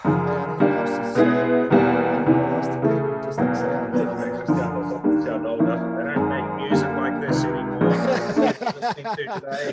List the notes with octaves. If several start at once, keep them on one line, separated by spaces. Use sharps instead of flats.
F#2 C#3 F3
A#2 G3 A#3 D4
B2 G#3 B3 E4 G#4
E2 B2 G3 A#3
E2 C3 E3
C#3 E3 A3
E2 B2 F#3 A#3
A#1 A#2 F#3 B3
F#2 D3 F3
D#2 D#3 G3 A#3 D4
A#2 F3 A#3 C#4 E4
G#1 F#2 D#3 G#3 C4
F#2 D3 G3 A#3
C#2 C3 D#3
A#1 A#2 F3 G#3 C#4
A3 D4